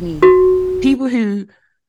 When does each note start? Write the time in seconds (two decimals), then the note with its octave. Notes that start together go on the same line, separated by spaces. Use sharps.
0.23 F#4